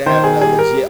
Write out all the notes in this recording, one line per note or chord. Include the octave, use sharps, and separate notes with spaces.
D#3 C5
G#4
G3 G#4
A#4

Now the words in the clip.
having a legit